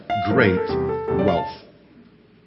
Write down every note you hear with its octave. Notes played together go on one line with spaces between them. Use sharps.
F5
G2 F3 A3 A#4
A#4
A4
E2 C3 G3 G4
A4
E2 C3 G3 A4
D5
F5
A5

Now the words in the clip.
great wealth.